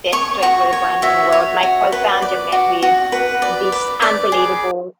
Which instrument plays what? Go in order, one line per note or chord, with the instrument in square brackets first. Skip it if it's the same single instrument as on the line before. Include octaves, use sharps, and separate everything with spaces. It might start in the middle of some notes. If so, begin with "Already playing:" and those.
[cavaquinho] C#5 C#6
F#4 C#6
C#5
F#4 E5
C#5
F#4
B4
D5
F#4
F#4
B4
D5
B4
D5
G#4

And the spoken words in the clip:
best streetwear brands in the world. My co-founder met with this unbelievable,